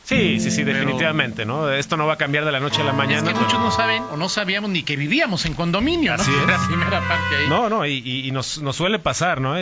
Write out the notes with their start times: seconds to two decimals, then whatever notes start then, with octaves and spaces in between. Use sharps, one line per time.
0.12 F3 A3
2.70 A2 A3 D#4
3.35 E4 G4
5.80 D#2
6.20 F#2 C3 E4 G#4 D6
6.72 F4 C5
7.02 B4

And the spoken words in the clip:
Sí, sí, sí, definitivamente, ¿no? Esto no va a cambiar de la noche a la mañana. Es que muchos no saben o no sabíamos ni que vivíamos en condominio, ¿no? Así primera parte ahí. No, no, y, nos, suele pasar, ¿no?